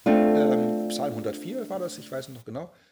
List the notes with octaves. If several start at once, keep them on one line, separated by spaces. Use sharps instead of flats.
A3 C4 D4 F4